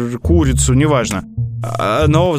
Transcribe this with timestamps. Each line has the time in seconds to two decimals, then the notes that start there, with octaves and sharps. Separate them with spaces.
0.24 E2 G#2 G3 A#3
0.45 C#2
0.68 C3
1.03 A3 A#3
1.37 A#2
2.01 F2 C#3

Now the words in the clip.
курицу, неважно. А, Но